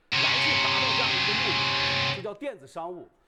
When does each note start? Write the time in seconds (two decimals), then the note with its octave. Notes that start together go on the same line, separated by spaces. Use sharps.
0.13 C3 C#4